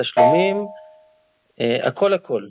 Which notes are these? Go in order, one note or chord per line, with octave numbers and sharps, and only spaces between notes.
D#5 F5 A5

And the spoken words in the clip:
תשלומים, הכל הכל.